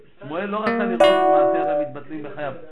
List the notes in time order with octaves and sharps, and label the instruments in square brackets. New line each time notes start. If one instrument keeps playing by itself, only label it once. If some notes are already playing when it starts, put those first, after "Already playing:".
[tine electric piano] A#3
[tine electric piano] E4 F#4 [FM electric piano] D5 F#5